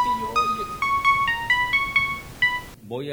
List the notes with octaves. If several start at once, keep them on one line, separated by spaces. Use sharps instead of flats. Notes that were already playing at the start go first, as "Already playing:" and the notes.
Already playing: B5
D#6
C#6
C#6
A#5
B5
C#6
C#6
B5